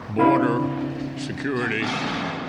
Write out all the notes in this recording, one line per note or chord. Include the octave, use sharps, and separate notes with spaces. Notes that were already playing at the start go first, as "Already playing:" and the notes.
C#3 C4 D4 E4 F5 B5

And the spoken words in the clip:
Border security.